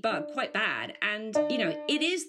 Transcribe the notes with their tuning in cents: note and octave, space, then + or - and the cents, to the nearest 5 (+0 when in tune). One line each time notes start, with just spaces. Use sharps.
D4 +15
D4 +30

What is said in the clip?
bug quite bad. And, you know, it is